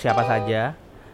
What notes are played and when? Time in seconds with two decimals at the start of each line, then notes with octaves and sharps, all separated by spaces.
0.09 G4
0.14 A#4
0.18 D#5
0.22 B4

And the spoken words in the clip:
siapa saja.